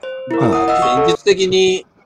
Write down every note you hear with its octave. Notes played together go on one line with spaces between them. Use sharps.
C5
E4 A#4
F#5 D#6
D#5 F5 F#5 E6
C#6
A4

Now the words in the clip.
まあ、現実的に、